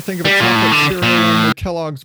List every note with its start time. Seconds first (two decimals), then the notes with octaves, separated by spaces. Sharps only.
0.25 G3
0.40 A#2
0.55 A2
0.72 D3
1.02 A#2
1.18 A2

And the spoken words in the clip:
think of a chocolate cereal on the Kellogg's